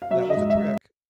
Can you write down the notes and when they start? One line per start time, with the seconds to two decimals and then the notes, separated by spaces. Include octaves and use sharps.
0.02 F5
0.10 F#3 E5
0.30 D#5
0.37 G#2
0.50 E5